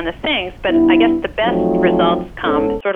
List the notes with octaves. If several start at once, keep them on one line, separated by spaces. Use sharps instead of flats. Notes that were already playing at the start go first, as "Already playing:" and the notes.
G2 B3 E4
F3 F#3 A3 C4 D#4
G#2 G#3 B3 C#4 A4